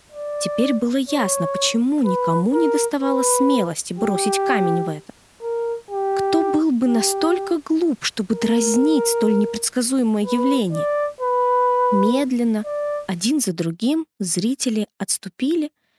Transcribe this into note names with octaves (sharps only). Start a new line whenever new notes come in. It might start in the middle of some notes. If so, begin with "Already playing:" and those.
D5
C#5
B4
A#4
B4
G4
A#4
G4
G4
A#4
B4
D5
B4
D5